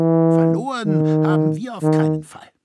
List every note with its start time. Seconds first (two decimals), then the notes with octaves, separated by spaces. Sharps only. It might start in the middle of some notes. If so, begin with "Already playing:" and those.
Already playing: E3
0.86 D#3
1.83 D#3